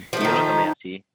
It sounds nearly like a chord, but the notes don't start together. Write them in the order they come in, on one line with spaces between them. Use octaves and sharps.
F3 A3 D#4 D#3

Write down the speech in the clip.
y yo lo tomé así.